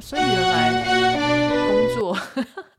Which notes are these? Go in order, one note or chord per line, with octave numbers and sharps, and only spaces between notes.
B2 F#4 F#5
A#2
A#2 F#4 F#5
B2 D4 D5
B2 B4